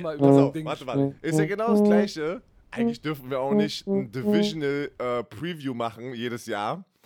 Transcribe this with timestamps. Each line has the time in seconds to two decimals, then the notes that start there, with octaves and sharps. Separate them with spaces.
0.21 C#3
0.94 C#3
1.31 D#3
1.68 G#3
2.77 A#3
3.51 G#3
3.87 G3
4.24 G#3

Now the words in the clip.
mal über pass das auf, Ding warte, warte. Ist ja genau das Gleiche. Eigentlich dürfen wir auch nicht ein Divisional äh, Preview machen jedes Jahr.